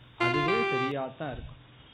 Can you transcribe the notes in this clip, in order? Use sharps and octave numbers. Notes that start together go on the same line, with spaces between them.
F4
F4
G4